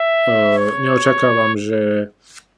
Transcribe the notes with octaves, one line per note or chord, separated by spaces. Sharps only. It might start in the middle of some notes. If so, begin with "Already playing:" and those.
Already playing: E5
C#5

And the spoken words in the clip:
neočakávam, že